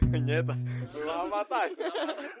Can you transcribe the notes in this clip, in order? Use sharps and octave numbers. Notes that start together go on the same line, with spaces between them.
B2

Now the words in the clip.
Ñeta, ¿me vas a matar?